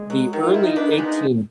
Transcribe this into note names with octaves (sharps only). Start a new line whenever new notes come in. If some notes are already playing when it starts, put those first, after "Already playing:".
Already playing: G#3
F#3
D#3
F4
D#3 E4
D#4
B3 D4
D#4
G#3
D#4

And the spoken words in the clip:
the early 18